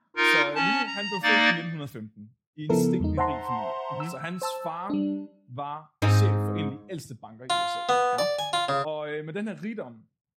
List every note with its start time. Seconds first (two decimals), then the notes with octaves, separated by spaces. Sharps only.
0.17 D#4 F4 A#4
0.55 C#4 A5
0.87 A#5
1.23 A#3 D#4 D5 A6
2.70 C#3 F3 B3 E4 A4 A#4
3.00 E2 G#3 D#4
3.18 C5 E5 F#5 A5 A#5 C6
4.00 E6
4.42 C5 A5 E6
4.90 G3 D4
6.02 G#2 C4 D#4
7.50 F4
7.89 B3
8.19 D5
8.39 G#5
8.53 F4
8.69 C#3